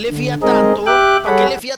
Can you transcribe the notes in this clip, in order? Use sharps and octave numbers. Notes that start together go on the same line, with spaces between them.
D3
G#3 C4 D#4 G#4 A#4 D#5
G4 E5 G5 D6 F#6
G3 G#4 A4 C#5 F#5 B5